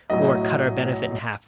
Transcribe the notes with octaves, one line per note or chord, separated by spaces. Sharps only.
B1 A2 F#3 D#5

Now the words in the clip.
or cut our benefit in half.